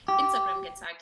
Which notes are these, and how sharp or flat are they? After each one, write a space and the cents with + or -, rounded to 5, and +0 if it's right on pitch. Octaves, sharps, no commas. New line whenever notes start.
G4 -15